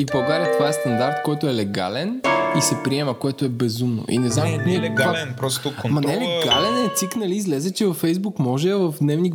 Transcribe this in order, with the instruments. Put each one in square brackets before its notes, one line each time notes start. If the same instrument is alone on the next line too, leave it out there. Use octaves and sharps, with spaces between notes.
[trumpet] C4 [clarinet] D5
[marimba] A#4
[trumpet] F#5
[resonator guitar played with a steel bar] D3 F#3 A#3 E4 F4 C#5
[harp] G4
A2
A6
A3
F#6
[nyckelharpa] C#5 [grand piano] F#7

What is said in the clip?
И в България това е стандарт, който е легален и се приема, което е безумно. И не знам. Не, не е легален, това... просто контрола... Ма не е легален е цик, нали, излезе, че във Фейсбук може, а в Дневник